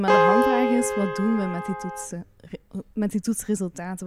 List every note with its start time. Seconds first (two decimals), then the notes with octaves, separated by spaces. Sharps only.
0.08 G#4 C5 C6